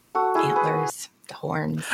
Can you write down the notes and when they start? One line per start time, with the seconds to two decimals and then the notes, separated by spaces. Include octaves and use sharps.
0.15 F#4 A4
0.35 E4 G#4
0.56 G#4 B4